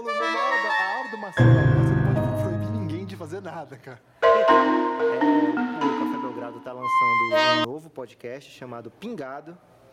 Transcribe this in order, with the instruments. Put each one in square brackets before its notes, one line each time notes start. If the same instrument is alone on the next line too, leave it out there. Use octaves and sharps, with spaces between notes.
[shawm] D5
E4
C#5
A#5
A5
[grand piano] G1 C2 B2 E3 C5 G#6
G#2 D#5
[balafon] A#4 C5 D5 E5 C6
C4 D#4 F4 A#4 A#5 C6
A#4
D4 D#4
B3
C#4 D#4 A4 B5
[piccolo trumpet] C6
[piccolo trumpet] D#4 [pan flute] D#5